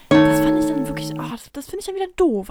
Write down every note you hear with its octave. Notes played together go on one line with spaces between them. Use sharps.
D#3 A3 C#5